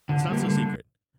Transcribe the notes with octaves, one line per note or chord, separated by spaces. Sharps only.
D3
G3 A#3
D3